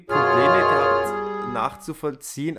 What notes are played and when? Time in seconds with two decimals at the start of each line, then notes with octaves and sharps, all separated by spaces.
0.10 F#2 B2 F4 G#4 C#5 F6
1.04 G3 G#4